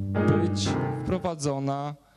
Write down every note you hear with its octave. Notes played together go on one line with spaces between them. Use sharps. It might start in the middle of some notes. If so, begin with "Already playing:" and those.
Already playing: G2
A#2 G#3 D#4
D2 C3 D#3